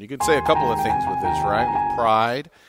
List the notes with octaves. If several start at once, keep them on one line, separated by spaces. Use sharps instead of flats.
D#2 G#5 C6
G#5
D#3 G#3 G5 A#5
G5
F1 G#5
G#5
D#2 D#3 G5 A#5
G5
G1 G#5
A#5
G#5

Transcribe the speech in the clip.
You could say a couple of things with this, right? With pride